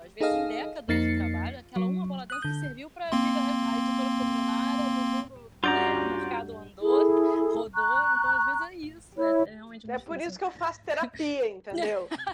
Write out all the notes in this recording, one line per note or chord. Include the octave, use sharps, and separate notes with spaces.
D#4 G#4 A4 D#5 F5
F2 A#3 D#4 A6 C7 C#7
F#3
D#6 F#6
D3 G6
A#3 C4 C6
G2 C#4 F4 F#4 D5 F#5 A#5 G6
E4 G#4 A4
A#5 C#6 F#6
E4 C#5